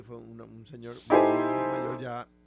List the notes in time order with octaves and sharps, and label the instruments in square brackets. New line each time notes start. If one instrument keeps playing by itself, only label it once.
[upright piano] D#4 E4 G4 A4 C5 G#5